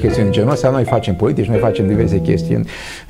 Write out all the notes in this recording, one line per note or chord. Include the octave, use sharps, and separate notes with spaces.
B2 D#3 F4 B4
F5
C#4 A4 A#4 C5
D#2 E3